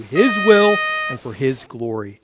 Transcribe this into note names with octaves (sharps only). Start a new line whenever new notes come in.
D#5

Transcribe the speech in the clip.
his will and for his glory.